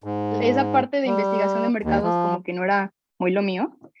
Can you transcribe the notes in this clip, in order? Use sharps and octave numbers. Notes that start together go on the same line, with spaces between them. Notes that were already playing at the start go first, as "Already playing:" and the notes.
G#2
G3
D#2
F3